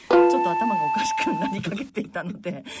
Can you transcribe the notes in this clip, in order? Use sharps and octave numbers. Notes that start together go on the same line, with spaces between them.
F4 B4 A5